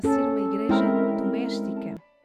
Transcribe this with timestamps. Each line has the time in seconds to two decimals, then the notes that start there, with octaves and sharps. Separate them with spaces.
0.04 C#4 A4
0.69 G#3 C4 E4 A#4